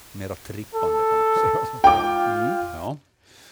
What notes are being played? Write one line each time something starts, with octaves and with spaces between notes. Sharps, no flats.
A4
F4 G5 D6